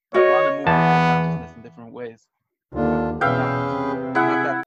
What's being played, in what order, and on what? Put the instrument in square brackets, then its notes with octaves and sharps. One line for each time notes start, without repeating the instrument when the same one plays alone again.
[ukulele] F#4 A#4 D#5 [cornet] C#5
[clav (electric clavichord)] E2 A5 [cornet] B3
[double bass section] D#2 [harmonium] D3 D4 F4
[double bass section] E2 B2 [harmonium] C#4 G#4 B4 [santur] E5 F5 G5
[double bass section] C3
[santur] E4 F#5 [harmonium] G#4 E5